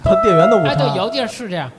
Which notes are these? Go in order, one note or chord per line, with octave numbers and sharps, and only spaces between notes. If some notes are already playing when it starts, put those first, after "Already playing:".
E5
F5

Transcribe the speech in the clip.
他电源都不插哎，插，对，有地儿是这样。